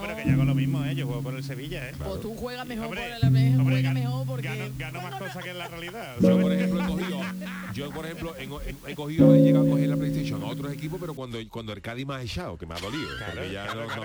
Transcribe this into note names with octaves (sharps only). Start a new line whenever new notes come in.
C#3 F3 C4 D#4
C3 F3 C4
F#3 A#3 D#4 A#4 C#5
D#3 A3 C#4 F4 C5